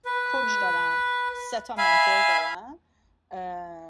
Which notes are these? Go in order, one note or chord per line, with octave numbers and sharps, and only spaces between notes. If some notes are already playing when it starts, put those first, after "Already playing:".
B4
E5 F5 G#5 B5